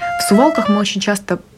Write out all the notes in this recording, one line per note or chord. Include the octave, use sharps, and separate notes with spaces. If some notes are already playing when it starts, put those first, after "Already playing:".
F5
E5
E5
D5